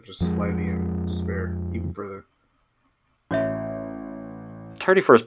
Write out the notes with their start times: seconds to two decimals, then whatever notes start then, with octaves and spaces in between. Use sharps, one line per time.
0.21 F2 F3 G3 G#3
3.31 A1 F#4 C#5 E5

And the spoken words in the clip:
just sliding in despair even further. Thirty first